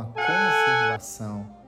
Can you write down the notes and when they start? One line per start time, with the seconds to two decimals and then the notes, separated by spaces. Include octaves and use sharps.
0.17 A4 F#5 G#5